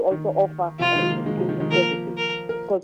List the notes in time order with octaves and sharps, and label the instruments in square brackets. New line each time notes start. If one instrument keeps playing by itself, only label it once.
[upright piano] D#3
[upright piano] C3 F3 [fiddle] F4
[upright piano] D#3 G#3
F3 A#3
D#3 G#3
C3 F3
D#3
D#3 G#3
[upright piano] F3 A#3 [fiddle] A#4
[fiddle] A#4
[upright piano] A#4